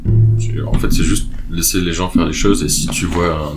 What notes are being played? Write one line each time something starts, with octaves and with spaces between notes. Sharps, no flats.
A2 F4